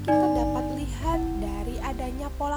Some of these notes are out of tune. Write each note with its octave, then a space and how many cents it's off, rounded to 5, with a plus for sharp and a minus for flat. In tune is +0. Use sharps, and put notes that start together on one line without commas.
D#4 +0 D5 +0 G#5 +0
E4 +0 F#5 +5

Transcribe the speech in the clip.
kita dapat lihat dari adanya pola